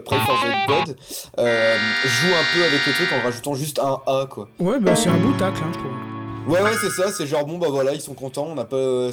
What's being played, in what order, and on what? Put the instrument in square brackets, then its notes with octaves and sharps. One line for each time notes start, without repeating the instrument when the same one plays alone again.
[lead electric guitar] A2
G#4 C5
C#4
G4
A2 G#4
[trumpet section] B3 G4 F5 A#5
[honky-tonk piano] A3 A#3 D#4
A2 C#3 F#3
D#6 F6 F#6 G#6 C7 C#7